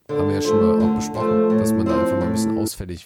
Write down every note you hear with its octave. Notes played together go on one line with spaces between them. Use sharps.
D3
F3 A3
D3
F3
A3
A2
F3 C4
A2